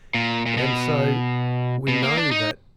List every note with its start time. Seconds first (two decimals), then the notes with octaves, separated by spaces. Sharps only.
0.14 A#2
0.46 A#2
0.57 B2
1.88 B2
2.03 A#3
2.17 D4
2.31 D#4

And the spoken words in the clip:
And so we know that